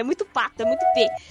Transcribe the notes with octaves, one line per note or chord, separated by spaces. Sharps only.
E5
F#5
E5